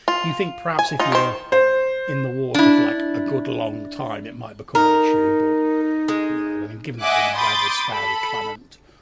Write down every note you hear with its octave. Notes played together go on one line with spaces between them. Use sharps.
F4
G#5
D#4 F4
D#3 C5
C5
D4 E4
D#4 A#4
G#3
D#5 E5 F#5 G#5 D6 F#6
B5 C6 D6 D#6 G6 A6
A4 B5